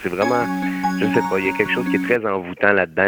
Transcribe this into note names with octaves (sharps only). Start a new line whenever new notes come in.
C#4 G#5
F#3
C#4
F#3 G#5
C#4
A#5
F#3
C#4
F#3
C#4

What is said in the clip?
C'est vraiment je sais pas, il y a quelque chose qui est très envoûtant là-dedans.